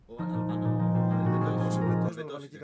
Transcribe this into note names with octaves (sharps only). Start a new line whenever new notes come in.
F3 D#4
A#2
G#3
A#2
F3 D#4
A#2 C4
G#3 A#3
A#2 F#4
F3 G#4
A#2 G#4
G#3
A#2 A#4